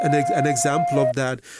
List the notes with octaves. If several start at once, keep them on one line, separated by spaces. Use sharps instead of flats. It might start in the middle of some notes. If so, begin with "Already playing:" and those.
Already playing: F5
F5
D#5